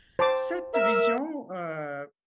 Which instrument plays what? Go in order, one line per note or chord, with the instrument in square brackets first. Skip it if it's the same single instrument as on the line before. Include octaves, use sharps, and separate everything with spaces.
[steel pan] C5 A5 D6
[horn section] A#4 E5